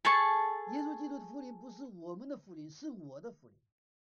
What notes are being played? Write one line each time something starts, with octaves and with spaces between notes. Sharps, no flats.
G#4 A4 A5 C#6